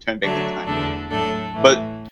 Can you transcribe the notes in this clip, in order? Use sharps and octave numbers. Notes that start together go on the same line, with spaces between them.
D3 F#3 A3 D5
E2 D3 A3 D4 A4
A2 F#3 A3 D4 A4
A2 E3 A3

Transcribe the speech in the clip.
turn back the time. But